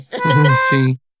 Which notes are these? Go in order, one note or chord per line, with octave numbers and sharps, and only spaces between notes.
B4
B4
C5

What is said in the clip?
Sim.